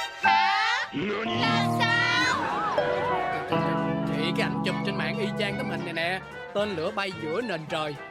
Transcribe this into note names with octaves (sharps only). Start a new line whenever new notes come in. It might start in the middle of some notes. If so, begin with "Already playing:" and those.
G5 A5 G6 E7
A#2 D#3 F4
G#5
B4 D5
F#4 F5
C#2 E3